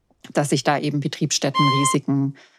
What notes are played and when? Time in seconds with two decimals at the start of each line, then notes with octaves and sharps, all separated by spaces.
1.54 C6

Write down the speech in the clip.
dass ich da eben Betriebsstättenrisiken